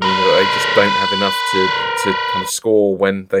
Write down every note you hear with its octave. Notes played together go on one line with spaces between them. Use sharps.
A#4 B4